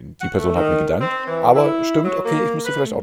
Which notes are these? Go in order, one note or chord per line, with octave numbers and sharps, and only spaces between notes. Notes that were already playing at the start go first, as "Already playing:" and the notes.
F#5
A3
D#3
C4
E3
E4
F#3
A#3
B4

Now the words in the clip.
die Person hat mir gedankt, aber stimmt, okay, ich müsste vielleicht auch Mhm.